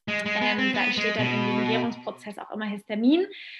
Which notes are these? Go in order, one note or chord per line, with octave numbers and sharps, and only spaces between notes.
G#3
G#3
B3
C4
B3
G#3
B2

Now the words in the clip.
Ähm, da entsteht dann in diesem Gärungsprozess auch immer Histamin.